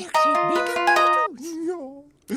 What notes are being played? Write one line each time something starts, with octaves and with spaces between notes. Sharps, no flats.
D#5 A#5
F4
B4
F4
G#5
D#5 A#5